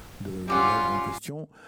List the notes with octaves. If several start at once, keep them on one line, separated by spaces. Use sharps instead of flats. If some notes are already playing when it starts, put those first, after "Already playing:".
G3 C#4 F4 G4 F#5